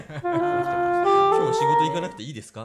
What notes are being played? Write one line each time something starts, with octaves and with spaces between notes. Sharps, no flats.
F4
E4
F4
F4
G4
A4
A#4